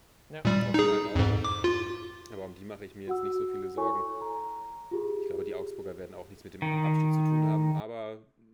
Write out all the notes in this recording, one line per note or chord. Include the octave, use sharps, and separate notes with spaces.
A#2 G3
D#4 G#4
F2 G#2
D6
F4
F#4 F#5 E6
E4 A4 C#5 G#5 C#6
A#5
F4 G4 G#4
D#3